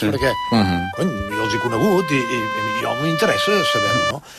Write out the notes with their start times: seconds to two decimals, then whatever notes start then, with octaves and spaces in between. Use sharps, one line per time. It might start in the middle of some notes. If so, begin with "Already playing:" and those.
0.18 B5
0.56 G5
0.94 D5
1.31 B4
1.69 C5
2.83 D5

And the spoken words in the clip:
Sí. Perquè, Mhm. cony, jo els he conegut i, i, i jo m'interessa saber-ho, no?